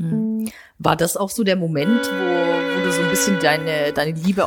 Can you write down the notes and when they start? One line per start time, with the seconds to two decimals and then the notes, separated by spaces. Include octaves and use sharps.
0.12 A3
1.80 C#4 B4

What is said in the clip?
Mhm. War das auch so der Moment, wo, wo du so ein bisschen deine, deine Liebe